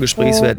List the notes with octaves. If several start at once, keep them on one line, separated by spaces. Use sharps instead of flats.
A3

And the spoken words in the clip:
Gesprächswert